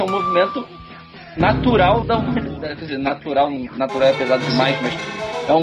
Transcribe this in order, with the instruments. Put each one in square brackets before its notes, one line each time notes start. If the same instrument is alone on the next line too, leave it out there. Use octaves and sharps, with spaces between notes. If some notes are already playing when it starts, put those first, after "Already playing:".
[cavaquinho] D6
[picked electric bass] B1 G2 C3 D#3
D#2 C#3
[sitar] G3
D3
A4
F4
C#3
G#3
C5
D#3
G3
G#3
A#3